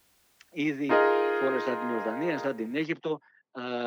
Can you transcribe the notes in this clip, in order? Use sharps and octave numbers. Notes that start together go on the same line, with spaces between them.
D#4 F4 G#4 A#4 D#5